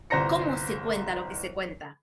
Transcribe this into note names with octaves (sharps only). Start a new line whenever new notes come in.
G1 C2 C5 A#5 A#6 C#7